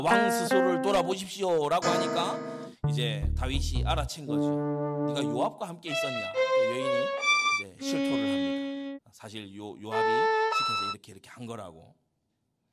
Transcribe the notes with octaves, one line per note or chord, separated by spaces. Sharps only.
A#3
C4
C3 D#3 A3 B3 C#4 E4
D3
D1
D#1
B1
D3 D4
E5
C5
C#5
D6
C#4
A4
E6